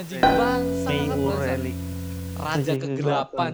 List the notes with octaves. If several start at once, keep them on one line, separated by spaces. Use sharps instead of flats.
F1 F2 C#4 B4 G5